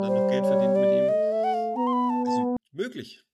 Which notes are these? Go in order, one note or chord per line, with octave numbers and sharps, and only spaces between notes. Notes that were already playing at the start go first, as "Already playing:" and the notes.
Already playing: G3
C5
C#5
D5
A3 D#5
E5
F#5
F5
B3 A#5
C6
B5
A5
A5